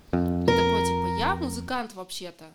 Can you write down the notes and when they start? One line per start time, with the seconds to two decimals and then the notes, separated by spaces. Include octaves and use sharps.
0.13 F2
0.48 A#4